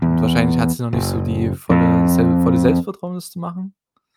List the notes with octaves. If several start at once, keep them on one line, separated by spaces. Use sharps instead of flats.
E2
F#1
F2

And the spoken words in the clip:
Und wahrscheinlich hat sie noch nicht so die volle sel volle Selbstvertrauen, das zu machen.